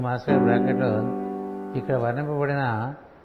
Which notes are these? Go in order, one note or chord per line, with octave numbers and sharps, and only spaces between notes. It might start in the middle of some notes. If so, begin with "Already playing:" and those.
G3 B3 D4 F#4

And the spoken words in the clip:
మాస్టర్ బ్రాకెట్లో ఇక్కడ వర్ణింపబడిన